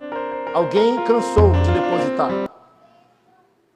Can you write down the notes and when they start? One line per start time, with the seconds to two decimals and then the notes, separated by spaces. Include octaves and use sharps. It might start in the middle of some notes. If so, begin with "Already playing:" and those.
Already playing: C4 D4
0.12 A#4
0.16 C5
0.31 C5
0.47 A#4
0.61 C5
0.77 A#4
0.97 F4
1.18 C4
1.38 F2 C4
1.54 D4
1.68 F4
1.78 F4
1.83 D4
1.92 A#3
1.99 C4
2.29 G3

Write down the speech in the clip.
Alguém cansou de depositar